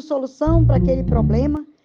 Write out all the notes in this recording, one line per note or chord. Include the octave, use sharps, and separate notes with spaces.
A#1
F3
D2